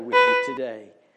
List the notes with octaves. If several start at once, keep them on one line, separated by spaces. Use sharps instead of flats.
B4